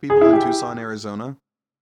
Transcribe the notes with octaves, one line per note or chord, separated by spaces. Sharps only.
G#4
E4
G4